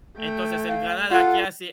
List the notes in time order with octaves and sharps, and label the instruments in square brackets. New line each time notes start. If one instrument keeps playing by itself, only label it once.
[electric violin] A3 G5
[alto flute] F5
[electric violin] F4 A4 [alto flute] F#5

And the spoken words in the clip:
Entonces el Granada que hace